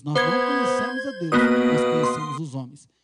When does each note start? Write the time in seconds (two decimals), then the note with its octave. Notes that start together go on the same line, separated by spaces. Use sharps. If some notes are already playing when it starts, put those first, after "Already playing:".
0.16 B3 C5 G#6
1.32 B2 A#3 B3 D#6
2.03 C6